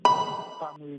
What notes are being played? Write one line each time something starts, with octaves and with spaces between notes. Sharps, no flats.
B5